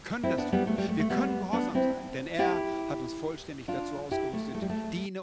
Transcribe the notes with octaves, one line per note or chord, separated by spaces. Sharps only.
C4 E4
B3 D4
G3 B3
A3
G3
A3
A3
G3 B3
B3 D4
C4 E4
E4 G4
D4 F4
E4 G4
A3
A3
G3
A3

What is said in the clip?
können das tun. Wir können gehorsam sein, denn er hat uns vollständig dazu ausgerüstet. Diene